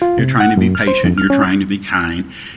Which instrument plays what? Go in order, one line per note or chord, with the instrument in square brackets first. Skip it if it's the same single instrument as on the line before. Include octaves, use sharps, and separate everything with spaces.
[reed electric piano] F4
C3
F#5
F#2
F6
C5
F2
F6
C#4